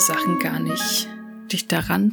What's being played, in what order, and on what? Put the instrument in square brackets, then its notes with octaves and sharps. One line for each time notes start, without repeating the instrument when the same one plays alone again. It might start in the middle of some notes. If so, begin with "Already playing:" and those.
Already playing: [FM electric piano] G#3 [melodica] C#5
[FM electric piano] D#4
C4
A#3
G3
[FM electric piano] F#3 [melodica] D#5
[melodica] G#5
[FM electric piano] A3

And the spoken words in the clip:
Sachen gar nicht dich daran